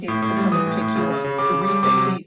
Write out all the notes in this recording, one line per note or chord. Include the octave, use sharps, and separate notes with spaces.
A2
A2
G3
E3 D#6
A2
A2
C#3
C#3
C#3
C#3 D6
C#3
D6
G3
C3 D6
F#3